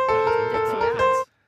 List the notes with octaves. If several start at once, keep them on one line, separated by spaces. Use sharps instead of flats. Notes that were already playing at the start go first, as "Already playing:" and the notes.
Already playing: C5
A4
A#4
A4
A#4
C5